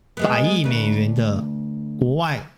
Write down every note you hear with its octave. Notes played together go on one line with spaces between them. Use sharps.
G#3 A3 B3
D2 B4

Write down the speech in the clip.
百亿美元的国外。